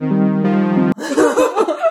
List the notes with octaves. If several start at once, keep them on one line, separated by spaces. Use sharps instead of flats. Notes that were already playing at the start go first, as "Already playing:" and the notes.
Already playing: D#3 C4
G3
F3 G3
C4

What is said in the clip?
哦。